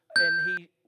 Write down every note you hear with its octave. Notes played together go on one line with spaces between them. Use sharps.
G6